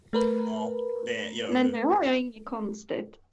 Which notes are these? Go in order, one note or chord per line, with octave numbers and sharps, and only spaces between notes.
A3 A#4 B4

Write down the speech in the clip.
Ja, det gör Men du. nu har jag inget konstigt.